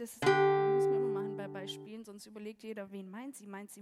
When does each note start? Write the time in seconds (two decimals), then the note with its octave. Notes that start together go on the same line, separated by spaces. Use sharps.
0.22 D3 G4